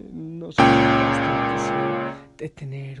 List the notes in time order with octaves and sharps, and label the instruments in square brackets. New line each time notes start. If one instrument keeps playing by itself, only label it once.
[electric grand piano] C#2 A#2 C#4 C#5 G5